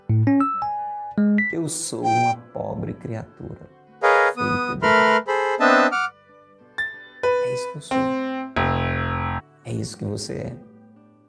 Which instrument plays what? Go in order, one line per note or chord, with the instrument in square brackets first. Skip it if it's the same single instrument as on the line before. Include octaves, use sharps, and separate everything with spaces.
[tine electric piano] A2
C#4
E6
G#5
G#3
B6
[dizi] G5
[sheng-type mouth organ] G#4 A#4 B4 C#5 D#5 F5
B3 D#6
A3 A#4 B4 B5 C6 F6
G#4 A4 C5 B5
B3 C4 D4 D#5 E5 A5
F#5 D6 F6
[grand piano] A6
B4
C4
F1